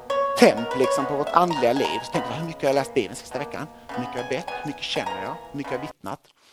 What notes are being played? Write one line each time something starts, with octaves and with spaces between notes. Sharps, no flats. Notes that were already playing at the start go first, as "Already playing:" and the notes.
Already playing: B2 A#3
C#5
E3 G#3 B3
A#4
B4
C#5
C#3 G#3 B3
E5
A#5
B2 G#3
G#5
A#5
C#3 G#3 B3 B5
E3 A#3
B2 A#3
C#3 E3 B3
G#5
E3 B3 G#5
G#5
E3 A#3 A#5
C#3 E3 G#3 B3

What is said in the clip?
temp liksom på vårt andliga liv. Så tänker vi, hur mycket har jag läst Bibeln sista veckan? Hur mycket har jag bett? Hur mycket känner jag? Hur mycket har jag vittnat?